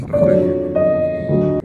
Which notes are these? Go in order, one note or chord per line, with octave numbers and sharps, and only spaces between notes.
D5
F2 D3 F#3 C#5
D#5
D2 D3 F#3